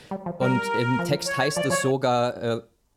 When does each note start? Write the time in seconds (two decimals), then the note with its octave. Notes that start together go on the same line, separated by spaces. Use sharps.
0.11 G3
0.26 F3
0.41 G3 A#4
0.99 F3
1.27 C#5
1.56 F3 D5
1.70 F3 C#5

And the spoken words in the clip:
und im Text heißt es sogar, äh,